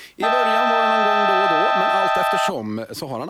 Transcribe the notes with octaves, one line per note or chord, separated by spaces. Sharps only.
D#5 E5 G5 A5